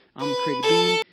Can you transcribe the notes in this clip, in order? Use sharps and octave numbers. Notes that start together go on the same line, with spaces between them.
B4
A4